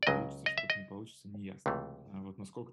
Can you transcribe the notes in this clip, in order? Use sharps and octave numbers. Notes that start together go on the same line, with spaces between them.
D5
C#2 C#3 F#3 D#5
D#5
E5
D#5
C#2 C3 E3 A3